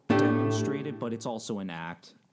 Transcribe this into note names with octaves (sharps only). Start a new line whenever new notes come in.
A2 A3 D4 G4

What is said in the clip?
demonstrated, but it's also an act.